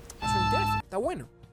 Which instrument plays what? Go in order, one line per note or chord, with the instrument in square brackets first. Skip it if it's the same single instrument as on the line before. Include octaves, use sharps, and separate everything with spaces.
[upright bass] B1 G#2 [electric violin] A5 E6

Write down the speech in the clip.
a su INTF, está bueno.